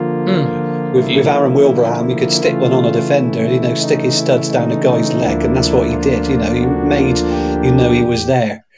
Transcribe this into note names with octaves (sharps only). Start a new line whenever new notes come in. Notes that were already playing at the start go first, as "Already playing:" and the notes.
Already playing: D3 F3 A#3 F4
E4
C#3 E3 A3 F4
E4
E4
D#4
E4
D#4
D#4
D2 D3 F3 A#3 D4 E4
F4
F#4
F4
G4
E2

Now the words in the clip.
Mm. Yeah. With, yeah. with Aaron Wilbraham, he could stick one on a defender, you know, stick his studs down a guy's leg, and that's what he did. You know, he made you know he was there.